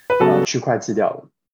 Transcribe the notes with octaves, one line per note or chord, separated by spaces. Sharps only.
B4
C#3 F#3 B3 F#4 A4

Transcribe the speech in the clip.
呃区块资料